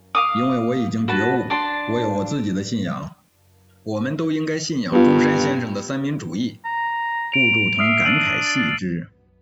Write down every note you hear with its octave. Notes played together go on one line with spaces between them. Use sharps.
F5 D6 D#6
F#4 B4 A5
D4 A5 C6
G2 B3 F4
A#5
D7 F7
E5 D#6 F6 C7
D4 E6 D#7 F#7
A6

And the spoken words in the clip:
因为我已经觉悟，我有我自己的信仰。我们都应该信仰中山先生的三民主义。顾祝同感慨系之。